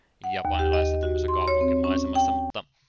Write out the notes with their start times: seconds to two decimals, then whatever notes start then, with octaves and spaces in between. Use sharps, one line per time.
0.24 F#5
0.45 D#2
0.59 G4
0.74 D#5
1.03 F#4
1.28 C6
1.48 C#5
1.61 C4
1.84 C#4
2.15 G5